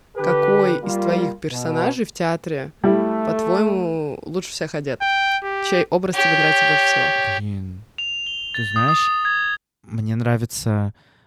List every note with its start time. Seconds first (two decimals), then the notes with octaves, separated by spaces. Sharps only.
0.17 D3 G4 A4 B4
0.83 G3 A#3 F4
1.50 B2
2.84 G3 A3 E4
5.02 G5
5.44 G4
6.14 G4 C#5
7.98 F7
8.27 G7
8.54 A6
8.76 D#6
8.88 D#6
9.25 G#6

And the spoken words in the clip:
Какой из твоих персонажей в театре, по-твоему, лучше всех одет? Чей образ тебе нравится больше всего? Блин, ты знаешь, мне нравится,